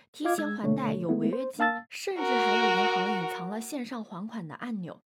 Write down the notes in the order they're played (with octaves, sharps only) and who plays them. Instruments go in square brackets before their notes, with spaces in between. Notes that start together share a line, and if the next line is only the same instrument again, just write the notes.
[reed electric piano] F4 D#5 F5 D6 G#6
G#3 E6 G#6
D2 B2 D3 A3 C#5
G#3 A3 B3 E4
C5
A#3 F5 A5 E6 A6
[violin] F#4 A#4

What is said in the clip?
提前还贷有违约金，甚至还有银行隐藏了线上还款的按钮。